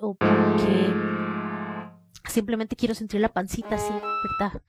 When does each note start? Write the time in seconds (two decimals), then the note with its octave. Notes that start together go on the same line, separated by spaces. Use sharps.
0.21 G#2 F3 G#3 A3
3.63 G#3 G#4
4.06 E6